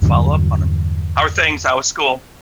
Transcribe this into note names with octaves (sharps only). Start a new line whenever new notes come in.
E2 G2 D3 F#3